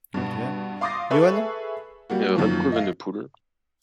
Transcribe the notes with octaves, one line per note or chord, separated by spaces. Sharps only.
G2 B2
F5 C6 D6 D#6 A6 A#6
G#4 A4 B4 E5 C#6
G3 A#3 F#4
F#2 D#3 F3 A#3
D#5 F5